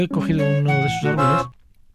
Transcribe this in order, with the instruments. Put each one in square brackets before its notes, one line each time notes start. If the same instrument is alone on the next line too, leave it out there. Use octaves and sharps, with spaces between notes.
[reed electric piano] G3 C#4
[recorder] C#5
[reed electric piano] A2 E3 [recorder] F#5
[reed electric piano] A#2 D3 A3 [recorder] F#4
[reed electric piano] D2 B2 C#6 [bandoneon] C#4 F4 C5 [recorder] E6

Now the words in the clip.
he cogido uno de sus álbumes